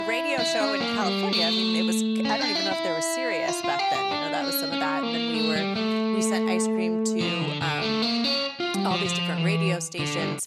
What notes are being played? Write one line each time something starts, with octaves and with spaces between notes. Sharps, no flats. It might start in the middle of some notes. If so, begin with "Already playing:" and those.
Already playing: E4
E4
C#4
A#3
G3
A3
C#4
D4
E4
E4
F4
F4
G4
G4
D4
C#4
C#4
A#3
A3
G3
A3
F3
D3
D3
A3
A#3
C#4
F4
G3
F3
F3
E3
D3
G3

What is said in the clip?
radio show in California. I mean, it was, I don't even know if there was Sirius back then. You know, that was some of that. And then we were, we sent ice cream to, um, all these different radio stations